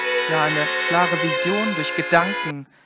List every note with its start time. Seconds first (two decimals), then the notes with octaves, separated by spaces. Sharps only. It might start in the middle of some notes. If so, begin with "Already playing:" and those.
Already playing: G#3 C#4 F#4 A4 B4
0.47 C5
1.31 D4 F4 G#4
2.17 B4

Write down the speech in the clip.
ja eine klare Vision, durch Gedanken,